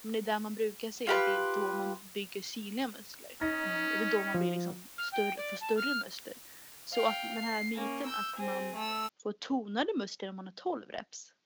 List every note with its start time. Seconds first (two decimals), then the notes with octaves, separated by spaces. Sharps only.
1.07 F4 G4 B4
3.41 C#4 D#4 A#6
4.34 F3
4.98 F6
5.12 G5
5.37 D5
5.61 A5
5.77 F6
6.93 F5 G5
7.39 C7
7.76 A#3 C#4
8.06 E6 G6
8.36 C4 G#4
8.75 A3 E6